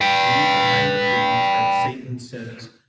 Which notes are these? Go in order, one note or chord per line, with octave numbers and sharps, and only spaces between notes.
B4 G5